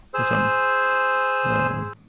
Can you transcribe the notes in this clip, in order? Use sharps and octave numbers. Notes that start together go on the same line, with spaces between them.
G#4 C5 E6